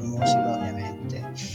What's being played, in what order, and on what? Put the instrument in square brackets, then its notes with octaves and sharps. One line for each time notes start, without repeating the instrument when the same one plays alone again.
[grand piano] D#3 G3 A#3 [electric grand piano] F5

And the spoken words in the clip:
música obviamente.